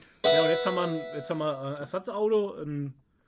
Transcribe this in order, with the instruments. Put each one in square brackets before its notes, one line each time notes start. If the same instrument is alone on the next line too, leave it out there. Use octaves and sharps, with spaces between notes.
[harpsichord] B4 E5 F#5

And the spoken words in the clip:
Ja, und jetzt haben wir ein, jetzt haben wir ein Ersatzauto, ein